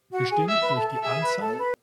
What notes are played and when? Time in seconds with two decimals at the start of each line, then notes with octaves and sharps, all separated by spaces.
0.12 F#4 F#5
0.30 G#4 G#5
0.49 E5
0.62 B4 B5
0.76 A4 A5
0.90 A4 A5
1.03 G#4 E5 G#5
1.22 B4 B5
1.40 A4 A5
1.59 B4 B5